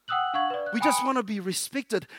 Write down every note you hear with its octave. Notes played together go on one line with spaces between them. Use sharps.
F#5 G5 D#6 E6 F#6 F#7
D4 F5 F#5 C#6 G#6 F#7
B4 D5
F#6
G5 G#5 B5 D#6 C#7 D7